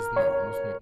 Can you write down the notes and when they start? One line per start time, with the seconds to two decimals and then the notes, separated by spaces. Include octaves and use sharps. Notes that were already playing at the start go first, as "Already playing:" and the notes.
Already playing: A#4
0.16 C#5